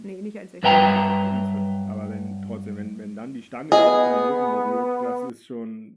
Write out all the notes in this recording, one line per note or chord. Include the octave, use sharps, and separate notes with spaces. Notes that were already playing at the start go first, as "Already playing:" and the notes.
G2 F#3 B4 E5 G5 A#5
B3 G#4 D#5